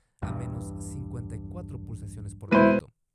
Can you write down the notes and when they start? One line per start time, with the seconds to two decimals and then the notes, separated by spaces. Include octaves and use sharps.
0.22 B1 E2 G2
2.51 E1 E4 B4 C5 D#7